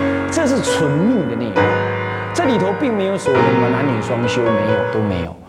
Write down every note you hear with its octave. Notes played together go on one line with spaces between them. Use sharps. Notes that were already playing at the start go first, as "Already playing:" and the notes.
Already playing: F#1 F#2 C#3 C#5
B4
G#1 G#2 D#3 F#3 B4
A#4
B4
A#1 A#2 F#3 A#4
B4
C#5
B4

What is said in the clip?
这是纯密的内容，这里头并没有所谓的什么男女双修，没有都没有。